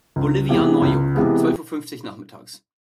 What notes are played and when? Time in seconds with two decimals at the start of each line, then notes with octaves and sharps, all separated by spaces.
0.16 C#2
0.49 C3 E3 G#3 B3
0.82 C#2
1.15 C3 E3 G#3 B3